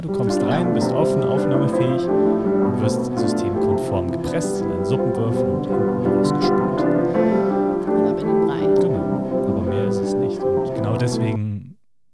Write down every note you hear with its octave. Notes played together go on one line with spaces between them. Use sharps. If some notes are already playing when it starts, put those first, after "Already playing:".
G3
D4 F4
B2
A3 D4 F4
C3
G3 C4
G3
B3 D4
A2
F3 C4 E4
F3
A3 D4 G4
A2
G3 D4
B2
A3 C4
B2
A3 D4 F4
F3
A3 E4 G4
C3
F3 C4
E3
B3 D4
G3
B3 E4
G3
C4 F4
B2
G3 C4
D3
G3 B3 F4
B2
G3 D4 F4
D3
G3 B3 F4
C3
E3 B3 D4 F4
F3
A3 C4 F4
G3
D4 G4
F3
A3 D4 G4
F3
A3 E4 G4
E3
G3 D4 G4
C3
E3 G3 D4
C3
G3 C4 F4
A2
G3 B3
G3
D4 G4
F3
C4 G4
C3
E3 B3 E4
B2
A3 E4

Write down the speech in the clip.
Du kommst genau. rein, bist offen, aufnahmefähig und wirst systemkonform gepresst in einen Suppenwürfel und hinten wieder rausgespuckt. Und ab in den Brei. Genau. Aber mehr ist es nicht. Und genau deswegen,